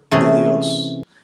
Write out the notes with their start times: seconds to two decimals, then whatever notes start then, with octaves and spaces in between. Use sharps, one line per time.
0.11 C3 E3 A3 C#4 G#4